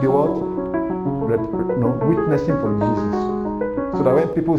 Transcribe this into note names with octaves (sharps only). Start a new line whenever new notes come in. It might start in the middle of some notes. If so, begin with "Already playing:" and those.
Already playing: C#4
F#3
E4
F#3
C#4
E4
F#3
C#3
A3
E4
F#3
B4
C#4
A3
G#4
B4
C#4
G#3
D#4
G#3
F#4
G#3
D#4
B4
C#4
F#3
G#4